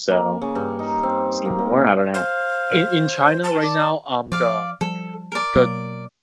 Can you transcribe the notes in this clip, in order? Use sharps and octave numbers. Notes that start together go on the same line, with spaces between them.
A#3
C#3
G2
D#4
C4
A#3
A#3
C5 F5
A5
D5
F3 D5 F5
F3 G3 A4
A#4 D5
B2 F#3 A#3